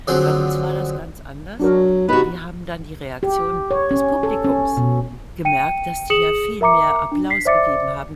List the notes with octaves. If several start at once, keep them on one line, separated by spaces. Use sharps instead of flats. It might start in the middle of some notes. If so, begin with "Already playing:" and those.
D3 F3 F#3 C4 G#4
F#3 D4 F#4 A#4
C3 B3 D#4 F#4 B4
G4
C#5
C#4
A4
C#4
B2
G5 C#7 D#7
G#4 D#6 C#7 E7 F#7
A#4 E5 A#5 D6 C#7
D4
B6 C7
C5 D5 E5 D6 A6 C#7